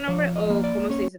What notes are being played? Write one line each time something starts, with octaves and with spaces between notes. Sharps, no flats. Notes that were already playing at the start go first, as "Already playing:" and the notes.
F3 C#5
D#5
A#3
D5
C#4 C#5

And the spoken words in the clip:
nombre o cómo se dice